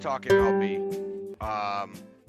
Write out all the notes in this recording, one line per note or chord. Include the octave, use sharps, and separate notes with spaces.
G3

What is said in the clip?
talk MLB. Um,